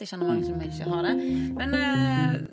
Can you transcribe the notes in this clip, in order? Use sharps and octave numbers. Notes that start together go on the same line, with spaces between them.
F4
D#2
D#3
F4
C4
D#2
D#2
C4
C3
D#3